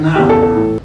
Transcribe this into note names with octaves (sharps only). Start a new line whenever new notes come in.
E2 C#3 E3 G4
A4
A4
A2 E3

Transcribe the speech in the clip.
now.